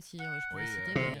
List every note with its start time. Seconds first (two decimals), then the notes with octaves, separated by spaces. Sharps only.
0.20 F#5
0.57 A#4
0.96 C3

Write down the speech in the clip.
si euh, je pouvais Oui, citer, euh, mais.